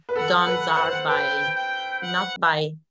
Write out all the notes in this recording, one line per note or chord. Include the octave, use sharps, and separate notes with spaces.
B4
A4 F#5
B4
C5
B4 G5
G5
F#5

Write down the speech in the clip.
done Tsar by not by